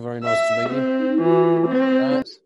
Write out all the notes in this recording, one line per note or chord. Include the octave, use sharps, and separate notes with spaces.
E5
C4
E3
C4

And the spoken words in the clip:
Very nice to meet you. That,